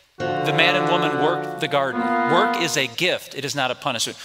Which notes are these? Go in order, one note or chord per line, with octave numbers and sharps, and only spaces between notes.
D3 F3 F#4
A#3 B3 F4